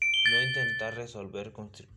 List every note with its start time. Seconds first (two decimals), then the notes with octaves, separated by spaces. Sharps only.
0.02 D7
0.14 G7
0.26 A6